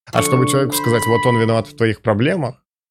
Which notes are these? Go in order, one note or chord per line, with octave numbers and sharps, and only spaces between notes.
D3 F3 C#6
C5 B5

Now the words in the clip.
А чтобы человеку сказать, вот он виноват в твоих проблемах,